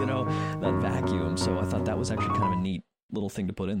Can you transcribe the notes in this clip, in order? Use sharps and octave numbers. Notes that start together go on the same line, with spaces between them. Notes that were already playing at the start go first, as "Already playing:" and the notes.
Already playing: G#2 C#6
D#3
F#2
F#2
F#2
F#2
G#2 D#6
C#6
B5